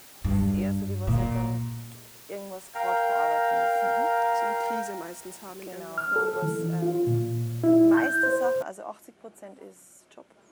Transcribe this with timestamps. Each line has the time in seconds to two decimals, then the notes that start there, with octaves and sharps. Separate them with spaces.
0.24 G2
1.07 A#2
2.75 A#4 F5 G5 A#5
5.98 F6
6.16 A4
6.42 E3
6.82 F4
7.07 A#2
7.64 E4
7.97 G6
8.23 C5